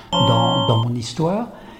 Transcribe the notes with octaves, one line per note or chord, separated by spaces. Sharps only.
F3 C#4 A5 A#5 C6 G7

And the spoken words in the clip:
dans, dans, mon histoire.